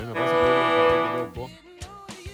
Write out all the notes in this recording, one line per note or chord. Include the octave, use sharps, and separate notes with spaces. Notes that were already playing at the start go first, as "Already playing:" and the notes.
E3 B3 D4